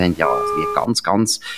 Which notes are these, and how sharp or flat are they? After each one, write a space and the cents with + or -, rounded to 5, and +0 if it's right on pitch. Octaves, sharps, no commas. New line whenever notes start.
G#4 +0 D6 +25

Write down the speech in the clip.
haben, ja, es wird ganz, ganz